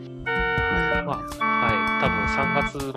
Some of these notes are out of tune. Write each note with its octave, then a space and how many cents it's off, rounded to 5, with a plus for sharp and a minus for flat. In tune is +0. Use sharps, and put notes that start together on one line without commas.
A#4 -20 F#5 +0
A3 +0 C#6 +45